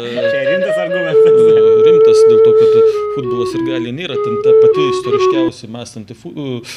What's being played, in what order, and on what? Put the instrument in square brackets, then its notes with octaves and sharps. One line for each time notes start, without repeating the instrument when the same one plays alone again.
[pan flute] D#5
C#5
C#5
C#5
D#5
C#5
A4
G#4
F#4
E4
G#4
A4
F#4
F#4
G#4
F#4
E4